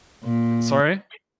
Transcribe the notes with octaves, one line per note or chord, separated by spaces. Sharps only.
A#2